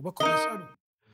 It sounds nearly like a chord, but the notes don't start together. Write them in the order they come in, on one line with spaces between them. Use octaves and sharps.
D#5 A#4 D#4